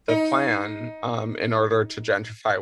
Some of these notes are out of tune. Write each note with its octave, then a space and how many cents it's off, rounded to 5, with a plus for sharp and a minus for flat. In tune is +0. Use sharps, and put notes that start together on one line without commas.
D#4 +20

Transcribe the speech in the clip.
the plan um, in order to gentrify